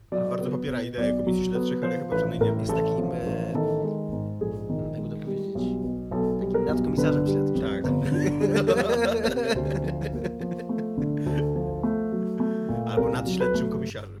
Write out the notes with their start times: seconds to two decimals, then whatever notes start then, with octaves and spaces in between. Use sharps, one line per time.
0.12 F#3 D5
0.41 B3
0.70 B2
0.97 B1 D5
1.27 F#3
1.55 B3
1.83 F3 C5
2.12 A1 B4
2.41 A2 A#4
2.69 A1 A4
2.98 F3
3.26 A1
3.55 D#3 A4
3.84 G#3
4.13 G#2
4.41 A#1 G#4
4.70 D#3
4.97 G#3
5.27 G3
5.55 B1
5.84 B2
6.11 B1 A4
6.41 G3
6.54 A#4
6.69 B1
6.97 D3 B4
7.26 G3
7.54 F2
7.84 G1
8.12 D3
8.40 G3
8.69 F3
8.97 A#3
9.26 C3
9.55 D2 C5
9.83 F3
10.12 A#3
10.40 F3
10.69 A3
10.97 D3
11.26 D2 A4
11.55 F3
11.83 A3
12.12 F#3
12.40 A3
12.68 A#2
12.97 C2 A#4
13.27 F#3
13.40 B4
13.55 A3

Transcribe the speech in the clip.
Aha, Bardzo okej. popiera ideę komisji śledczych, ale chyba w żadnej nie był. Jest jeszcze. takim, e, hmm, jakby to powiedzieć, takim nadkomisarzem śledczym. Tak. Albo nadśledczym komisarzem.